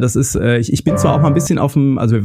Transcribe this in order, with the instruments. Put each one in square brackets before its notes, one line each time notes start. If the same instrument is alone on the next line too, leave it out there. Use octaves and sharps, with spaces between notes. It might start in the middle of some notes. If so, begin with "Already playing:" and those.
[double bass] F#2 C#3 [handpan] C5 D5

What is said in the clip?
Das ist, äh, ich, ich bin zwar auch mal ein bisschen auf dem, also wir